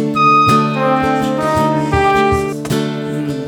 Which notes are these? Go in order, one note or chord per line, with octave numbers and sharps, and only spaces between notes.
D#6
C4
D#4
G4